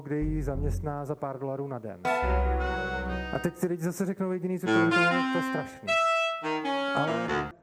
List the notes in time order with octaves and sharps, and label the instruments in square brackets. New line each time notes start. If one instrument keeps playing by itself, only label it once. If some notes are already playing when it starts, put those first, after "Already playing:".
[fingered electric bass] F#1
F1
[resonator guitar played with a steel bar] B3 [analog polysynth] E5 A5 [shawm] F5
[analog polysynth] C2 F#3
[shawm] F#4
D#4
[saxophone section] A2
F4
C4
E5
D#3
C#4
A#2
D2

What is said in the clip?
kde ji zaměstná za pár dolarů na den. A teď ty lidi zase řeknou jediný, co k tomu řeknou, je, to je strašný. Ale